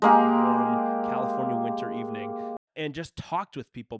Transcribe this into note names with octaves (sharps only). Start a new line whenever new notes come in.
G#3 A#3 G4